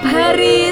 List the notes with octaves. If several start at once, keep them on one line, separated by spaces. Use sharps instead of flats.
C4
A#4
C#5
A#4